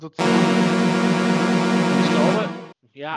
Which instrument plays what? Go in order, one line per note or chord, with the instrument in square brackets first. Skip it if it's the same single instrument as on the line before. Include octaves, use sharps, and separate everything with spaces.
[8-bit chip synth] E3 F#3 A#3